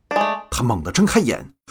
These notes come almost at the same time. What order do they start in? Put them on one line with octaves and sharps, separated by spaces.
D4 G#3 A3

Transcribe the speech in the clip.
他猛地睁开眼，